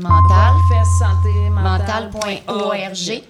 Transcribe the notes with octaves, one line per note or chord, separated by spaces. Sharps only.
F2 C6